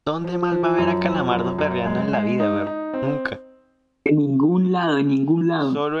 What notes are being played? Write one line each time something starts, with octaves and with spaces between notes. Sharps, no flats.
F3
F3
F#2
F3
F#2
F#2
G#3
G#3
D#4
D#4
C4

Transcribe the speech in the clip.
¿Dónde más va a ver a Calamardo perreando en la vida, ver? Nunca. En ningún lado, en ningún lado. Solo